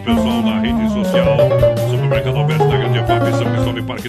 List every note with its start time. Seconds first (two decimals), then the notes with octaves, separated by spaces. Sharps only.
0.07 A#3
0.17 A3 C5
0.29 A#3
0.42 A3
0.54 A3
0.66 A#3
0.77 A3
0.89 G#3
1.02 F#3
1.14 F3 C#5
1.26 D3 C#5
1.39 C3 D5
1.50 B2 C#5
1.62 A#2 D5
1.79 A#2
1.87 B2
1.99 C#3
2.11 C3 C#5
2.23 C3
2.36 D3
2.48 D#3
2.60 D3 G#4
2.72 C3 G#4
2.84 B2 G4
2.97 A#2 F#4
3.09 F4
3.21 C#4
3.33 C#4
3.45 B3
3.57 C4